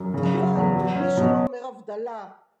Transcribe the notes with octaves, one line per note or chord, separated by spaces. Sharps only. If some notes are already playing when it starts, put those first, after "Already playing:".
Already playing: F#2
C#3
F#3
E2
F#3
C#4
B2